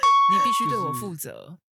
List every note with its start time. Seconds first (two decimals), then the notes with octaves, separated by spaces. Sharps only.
0.03 C#6